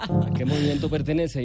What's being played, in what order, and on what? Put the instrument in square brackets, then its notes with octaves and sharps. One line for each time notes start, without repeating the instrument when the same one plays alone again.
[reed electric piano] G#2 D3 F3